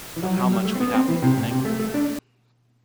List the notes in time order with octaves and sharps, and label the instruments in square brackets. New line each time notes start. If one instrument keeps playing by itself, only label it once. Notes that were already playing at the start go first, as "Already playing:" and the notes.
[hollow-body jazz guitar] E3
F#3
F#3
G3
A3
C4
B3
C4
E3
C3
A2
C3
A3
A3
D4